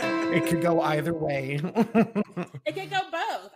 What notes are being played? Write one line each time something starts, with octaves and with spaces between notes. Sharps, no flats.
E4 C5